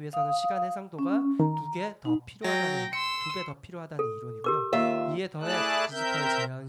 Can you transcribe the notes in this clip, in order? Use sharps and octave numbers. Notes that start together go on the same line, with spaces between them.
F5 D#6
C#4
D#3 A#5
D#4
F#3 G5 A#6
C6 E6 C#7
A4
G4 A#4 D6
D#2 F4 E5
A3 E4 G#4 D5 A5 F#6
C4 A#4 E5 G6